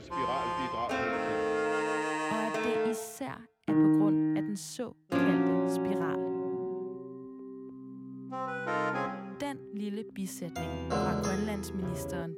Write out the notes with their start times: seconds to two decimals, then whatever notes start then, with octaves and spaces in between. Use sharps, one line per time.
0.10 F3 C6
0.89 A3 C4 F5
1.12 D#3
2.54 A3
2.71 F5
3.68 D#3
5.12 A#2 F3 F#3 C#4 D4
8.32 C4
8.47 B4
8.66 D#4 F4 A4 A#4
8.94 C4 C#4 G#4 G#5
10.43 F#4
10.56 E2 F5
10.91 C#2 A#2 D3
11.24 G#4 A4
11.81 C2 C#3 G#6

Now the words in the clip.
spiral bidraget hertil. Og at det især er på grund af den såkaldte spiral. Den lille bisætning fra Grønlandsministeren